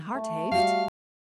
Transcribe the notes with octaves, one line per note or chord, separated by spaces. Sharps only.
A3
G3 F#4 F5